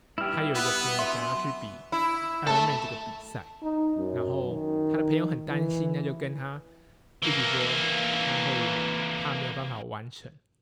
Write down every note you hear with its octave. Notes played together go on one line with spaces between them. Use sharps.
G2 E4 G4 F6
B3
F#3 E5 C6
E4
A4 E5 A5
D#4
F#2
D#3
E3
E3 A#3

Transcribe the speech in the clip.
他有一个朋友想要去比 Ironman 这个比赛，然后他的朋友很担心，他就跟他一直说他会怕没有办法完成。